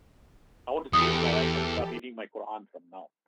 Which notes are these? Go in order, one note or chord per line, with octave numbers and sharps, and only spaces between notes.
E2 E3 G4 A4 D#6